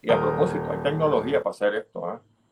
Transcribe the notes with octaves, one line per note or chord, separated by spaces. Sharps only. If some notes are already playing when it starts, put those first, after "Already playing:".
D#1 A#4 D#6 G7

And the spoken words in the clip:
Y a propósito, hay tecnología para hacer esto, ¿ah?